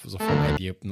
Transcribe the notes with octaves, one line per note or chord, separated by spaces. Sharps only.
A3
D2 A#3